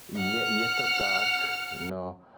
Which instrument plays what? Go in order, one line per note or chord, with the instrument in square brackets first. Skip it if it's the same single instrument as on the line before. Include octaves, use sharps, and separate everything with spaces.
[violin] F#5 F6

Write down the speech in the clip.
Je, je to tak, no